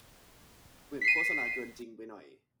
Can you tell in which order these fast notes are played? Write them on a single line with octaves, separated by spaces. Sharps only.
B6 C7 D#7